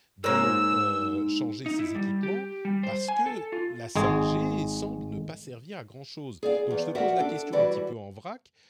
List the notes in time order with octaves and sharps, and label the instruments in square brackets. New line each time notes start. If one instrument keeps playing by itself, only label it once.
[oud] G#2 A#3 [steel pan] A#4 C#5 [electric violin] E6
[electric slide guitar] D#4
E4
G3
G4
G3
C5
G#5
A4
F4
[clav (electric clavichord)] G#1 G#3 G#4
[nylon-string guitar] G#4 D5 F5
E2
F#4 G4 A#4 D5 E5 F#5
D4 A4
E3 G3 F#4 D5